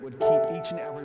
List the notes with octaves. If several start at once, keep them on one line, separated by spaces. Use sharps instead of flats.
G4 A4 E5 F#5 A5